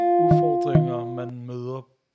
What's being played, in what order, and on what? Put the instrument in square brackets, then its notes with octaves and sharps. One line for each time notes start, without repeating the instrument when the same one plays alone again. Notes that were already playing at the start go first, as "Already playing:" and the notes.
Already playing: [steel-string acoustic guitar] F4
[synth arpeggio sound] D#3
D#3